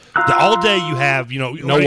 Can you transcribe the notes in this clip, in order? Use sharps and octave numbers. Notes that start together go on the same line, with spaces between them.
F4 F5 A#5 E6 F#6